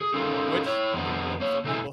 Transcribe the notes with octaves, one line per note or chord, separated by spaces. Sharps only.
G#4
C#4 D#4 F4 A4 A#4
E4 C#5
F2 B3 D4
A#3 C#5
B2 A3 E4 G#5